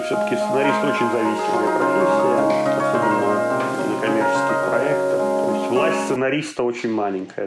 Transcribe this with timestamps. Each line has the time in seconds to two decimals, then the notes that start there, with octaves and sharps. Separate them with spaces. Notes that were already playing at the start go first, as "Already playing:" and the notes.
Already playing: D#5 F5
0.12 G#3
0.41 G#3
0.64 G#3 A#4 C5
0.96 G#3
1.25 F#3 A#4
1.39 G#4
1.53 F#3 F4
1.67 D#4
1.81 C#3 C5
2.00 C#5
2.09 G#3
2.19 D#5
2.37 C#3 F5
2.65 C#3 D#5
2.80 C#5
2.94 A#2 C5
3.02 A#4
3.11 C5
3.21 G#3
3.50 C3
3.79 F#3
4.07 C#3 G#4
4.21 A#4
4.35 C#3 C5
4.49 D#5
4.63 F#3
4.91 F#3
5.19 G#3
5.47 G#3
5.75 F#3 C#5